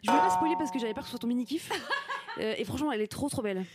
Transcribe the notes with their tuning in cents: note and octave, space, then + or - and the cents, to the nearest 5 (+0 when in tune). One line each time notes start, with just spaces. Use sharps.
F#3 -20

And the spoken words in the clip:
Je voulais pas spoiler parce que j'avais peur que ce soit ton mini kiff. et franchement, elle est trop trop belle.